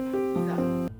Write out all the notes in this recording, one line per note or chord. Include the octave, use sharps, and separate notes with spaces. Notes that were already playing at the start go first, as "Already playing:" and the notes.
Already playing: C4
G4
F3
C4